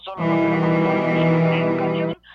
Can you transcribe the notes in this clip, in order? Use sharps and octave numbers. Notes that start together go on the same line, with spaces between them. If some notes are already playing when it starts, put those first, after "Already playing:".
B2 D#3 E3 G3